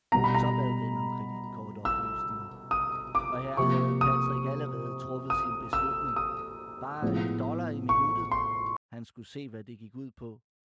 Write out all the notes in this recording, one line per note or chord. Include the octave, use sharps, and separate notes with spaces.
B2 G3 B3 A#5
B5
A#5
E6
D#6
D6
C3 F3 A#3 C#6
D#6
D#6
E6
D#6
A2 F3 G#3 B3
C#6
C6